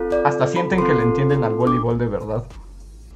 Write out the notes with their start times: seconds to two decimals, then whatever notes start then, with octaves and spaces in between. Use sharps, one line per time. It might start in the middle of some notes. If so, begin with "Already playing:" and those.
Already playing: C4 F4 A4
0.12 D5
0.56 B5
0.78 C4 F4 A4 C6
1.66 D4 D6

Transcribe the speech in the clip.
hasta sienten que le entienden al voleibol de verdad.